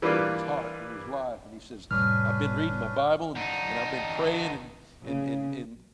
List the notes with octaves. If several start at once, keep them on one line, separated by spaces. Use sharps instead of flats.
E3 G3 A#3 D4 F4 B4
F1 A2 G3 C#4 D4 B4 F6
D3 D#4
C#3